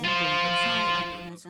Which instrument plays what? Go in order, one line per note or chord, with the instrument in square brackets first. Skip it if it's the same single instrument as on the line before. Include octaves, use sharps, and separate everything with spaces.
[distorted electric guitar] F4 C5